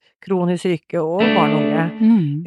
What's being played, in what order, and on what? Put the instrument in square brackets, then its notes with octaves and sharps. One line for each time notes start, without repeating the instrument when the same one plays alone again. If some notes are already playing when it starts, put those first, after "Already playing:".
[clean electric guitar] A3 D4